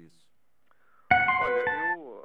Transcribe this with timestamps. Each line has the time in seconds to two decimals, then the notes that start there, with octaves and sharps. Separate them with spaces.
1.11 F#5
1.28 C6
1.41 B4
1.67 A5